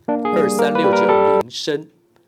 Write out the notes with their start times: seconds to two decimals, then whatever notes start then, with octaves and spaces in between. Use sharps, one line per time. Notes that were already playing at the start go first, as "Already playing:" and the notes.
0.08 A#3 D4
0.25 G#4
0.33 G3
0.59 A#3 A#4
0.75 B4
0.84 G3
0.93 A#4
1.09 G3 A4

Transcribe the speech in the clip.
二三六九菱生，